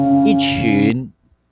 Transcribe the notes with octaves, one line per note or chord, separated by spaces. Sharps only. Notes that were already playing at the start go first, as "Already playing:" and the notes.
Already playing: C#3